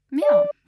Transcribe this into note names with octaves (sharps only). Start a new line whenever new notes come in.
D5